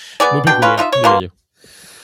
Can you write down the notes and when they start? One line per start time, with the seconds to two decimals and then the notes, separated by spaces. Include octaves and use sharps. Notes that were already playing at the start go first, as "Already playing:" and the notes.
0.20 B3 G#4 D5
0.47 B2 D4 G5
0.62 C#4 F4 B4
0.78 D#4 F4 A#4 E5
0.92 C#5
1.04 B2 A#3 C6